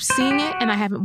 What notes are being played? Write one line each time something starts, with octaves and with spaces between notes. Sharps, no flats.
C5
F#4
G4
F#4